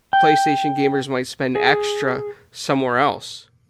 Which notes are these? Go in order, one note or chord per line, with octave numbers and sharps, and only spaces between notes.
G5
G#4